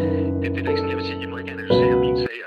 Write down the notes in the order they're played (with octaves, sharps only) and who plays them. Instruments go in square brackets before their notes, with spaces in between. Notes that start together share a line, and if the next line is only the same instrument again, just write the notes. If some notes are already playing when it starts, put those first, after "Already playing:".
Already playing: [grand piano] F#1 F#2 D#3 B4
A4
C#2 B2 F#3 B4